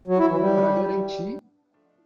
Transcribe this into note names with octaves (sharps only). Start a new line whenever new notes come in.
F#3
E4
E3
G3